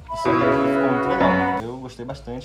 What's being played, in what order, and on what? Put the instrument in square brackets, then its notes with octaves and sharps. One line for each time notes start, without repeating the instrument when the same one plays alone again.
[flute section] E5 B5
[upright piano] B2 [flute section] E4
[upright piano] C#3 [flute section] B4 E5
[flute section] E4
B4 E5
F#4
B4 F#5 B5
[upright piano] F#2 [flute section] F#4
[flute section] B4 F#5 B5